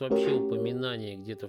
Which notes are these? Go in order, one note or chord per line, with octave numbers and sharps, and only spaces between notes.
A3 C#4 F#4 G4 A#4 C#5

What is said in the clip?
вообще упоминания где-то